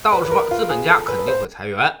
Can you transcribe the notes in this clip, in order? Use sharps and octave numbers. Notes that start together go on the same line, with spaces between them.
B4
B4
A#4
F4
G#4
A4
B4
B4
C5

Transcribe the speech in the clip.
到时候资本家肯定会裁员。